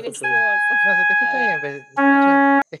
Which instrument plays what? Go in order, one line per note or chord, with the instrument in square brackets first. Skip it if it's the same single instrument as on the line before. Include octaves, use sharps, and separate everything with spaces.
[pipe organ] G#5
C#4